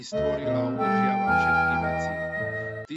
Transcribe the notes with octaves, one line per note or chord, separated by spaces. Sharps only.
D2 A3 D#5
A#2 C4 D#5
G3 A3 A4 G5 E6
E2 G#5 F6
D#5
A2